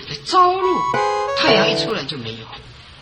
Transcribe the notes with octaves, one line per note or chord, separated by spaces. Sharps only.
B5 C#6
G#4 B4 C5 F#5 G5
C#5
D3 E3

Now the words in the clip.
这朝露，太阳一出来就没有。